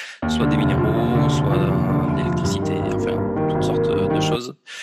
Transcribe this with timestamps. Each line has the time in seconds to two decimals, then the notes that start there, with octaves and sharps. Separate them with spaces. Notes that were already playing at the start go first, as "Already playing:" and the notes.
0.22 D#2
0.41 D3
0.59 F1
0.78 F3
0.96 D#2
1.15 D3
1.33 F1
1.52 F3
1.70 D#2
1.89 D3
2.07 F1
2.26 F3
2.44 G2
2.62 D#3
2.81 G#1
2.99 A#3
3.18 G2
3.36 D#3
3.55 G#1
3.74 A#3
3.92 G2
4.10 D#3